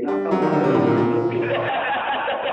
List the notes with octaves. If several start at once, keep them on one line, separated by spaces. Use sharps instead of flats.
G3
F#3
D#3
D3
C3
A2
A#2
A#2